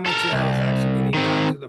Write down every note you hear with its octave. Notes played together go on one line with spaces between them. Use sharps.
A4 A#4
C2
D#3 C4